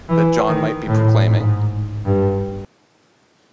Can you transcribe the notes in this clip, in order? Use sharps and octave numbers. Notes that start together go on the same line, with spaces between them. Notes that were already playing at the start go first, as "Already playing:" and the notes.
E3
D#3
A2
G#2
G2